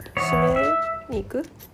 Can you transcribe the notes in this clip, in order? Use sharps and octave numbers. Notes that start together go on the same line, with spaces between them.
E3 B3 C#5
E5